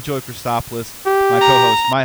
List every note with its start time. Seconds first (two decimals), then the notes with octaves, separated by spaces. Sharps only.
1.06 G4
1.41 A#5